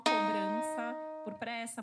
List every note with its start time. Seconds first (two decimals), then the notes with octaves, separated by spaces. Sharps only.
0.06 D#4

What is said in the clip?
cobrança por pressa,